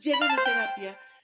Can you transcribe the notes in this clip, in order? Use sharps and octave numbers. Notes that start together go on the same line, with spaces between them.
B5
F5
A5
C5
G5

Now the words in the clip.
llegan a terapia